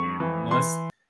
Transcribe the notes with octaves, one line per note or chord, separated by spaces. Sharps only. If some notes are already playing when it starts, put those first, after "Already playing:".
Already playing: F2 C#6
E3
E3 C6